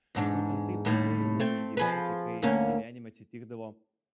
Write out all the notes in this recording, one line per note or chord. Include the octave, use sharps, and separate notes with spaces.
E2 G#2 D4
D#2 A2 G3
A3 C4
F3 G#4 B4
D2 A#3 C#4